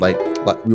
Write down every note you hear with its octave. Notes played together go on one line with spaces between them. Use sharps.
F4
B4
D5
G#4
E4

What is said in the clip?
like, like we